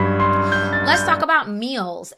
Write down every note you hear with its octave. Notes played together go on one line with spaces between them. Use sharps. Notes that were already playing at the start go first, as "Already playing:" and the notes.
Already playing: G2 F#3 B5
C6
G6
A6
G6